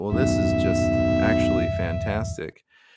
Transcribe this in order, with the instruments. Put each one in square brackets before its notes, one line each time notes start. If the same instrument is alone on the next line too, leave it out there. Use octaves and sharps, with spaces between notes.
[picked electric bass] D#1 F#2 A2 [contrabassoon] B1 [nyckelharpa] E5